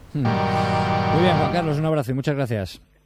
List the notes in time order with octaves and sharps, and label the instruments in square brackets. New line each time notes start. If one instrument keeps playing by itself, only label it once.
[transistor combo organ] G2 A#2 D#3 F#3 G3